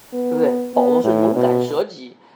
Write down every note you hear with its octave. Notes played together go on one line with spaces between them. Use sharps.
B3
B3
A2
B2